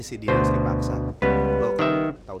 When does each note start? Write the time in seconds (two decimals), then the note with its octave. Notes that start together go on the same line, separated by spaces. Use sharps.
0.28 D2 B2 C5
1.22 C#2 G3 B3 B4
1.79 D#3 E5